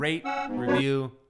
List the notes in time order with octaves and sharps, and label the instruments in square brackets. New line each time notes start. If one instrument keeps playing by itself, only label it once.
[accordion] C#4 F#5 E6
[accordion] G#2 [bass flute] B3
[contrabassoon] F#2 [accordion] D4 B4 C#5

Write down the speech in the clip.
Rate, review.